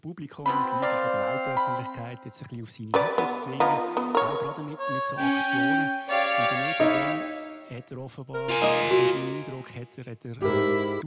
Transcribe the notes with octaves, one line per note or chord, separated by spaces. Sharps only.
B2 B3 C4 B5
A#3 D5 F5
B5
G3 B4 D5
B3
F3 B3 D#4
B3
A#4 C#5
C#5
C#4 G5
G4 C#5 D5 F5
D#4 E4
A#4
F4 G#5
G#3 A#3 D#5
F#4
G#2 E4 G4 A#4